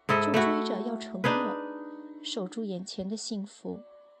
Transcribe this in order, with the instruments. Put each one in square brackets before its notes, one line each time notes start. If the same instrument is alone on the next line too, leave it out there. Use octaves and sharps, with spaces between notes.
[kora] G#2 E4 A4 D#5
A3 E4 F#4
D4 D#4 G#4 B4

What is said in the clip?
就追着要承诺，守住眼前的幸福。